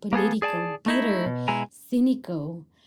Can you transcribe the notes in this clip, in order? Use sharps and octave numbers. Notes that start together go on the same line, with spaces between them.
A#3 B3 G#4 A4
G#4 D5 G#5 A5
A3 D#4 E4
B2
B2 G#3 E4 G#5 A#5